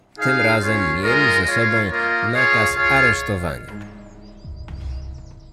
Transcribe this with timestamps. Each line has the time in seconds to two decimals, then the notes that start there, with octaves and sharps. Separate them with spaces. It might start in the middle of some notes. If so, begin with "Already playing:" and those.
0.17 D#4 G#4 F5
0.61 C#4 F4 C#5 F5
1.04 G#3 F4 A#4 D#5
1.47 F4 C#5 F5
1.90 A#3 F4 A#4 D#5
2.33 F4 G#4 C#5 F5
2.76 F4 G#4 C#5 F5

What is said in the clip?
Tym razem mieli ze sobą nakaz aresztowania.